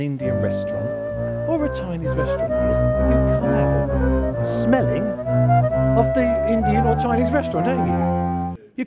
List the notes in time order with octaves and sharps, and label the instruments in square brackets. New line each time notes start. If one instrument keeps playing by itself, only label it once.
[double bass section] G1 G2 [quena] D5
[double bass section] A1 A2
A#1 A#2
[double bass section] C2 C3 [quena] C#5
[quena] C5
[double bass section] C2 C3 [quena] C5
[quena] C5
C#5
E5
[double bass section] B1 B2 [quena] D#5
[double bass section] C2 C3
[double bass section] C#2 C#3 [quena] D5
[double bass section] C2 C3 [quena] C#5
[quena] B4
C5
D#5
[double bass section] A#1 A#2 [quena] D5
[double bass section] B1 B2
[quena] D#5
[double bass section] B1 B2 [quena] E5
[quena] F5
D#5
[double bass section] C2 C3 [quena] E5
[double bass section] C#2 C#3
[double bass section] D2 D3 [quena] F#5
[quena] G5
F#5
G5
[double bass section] E2 E3 [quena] G5
[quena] E5
F5
E5
[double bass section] F2 F3 [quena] F5
[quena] G5
G5
G#5
G5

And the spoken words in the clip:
Indian restaurant or a Chinese restaurant is you come out smelling of the Indian or Chinese restaurant, don't you? You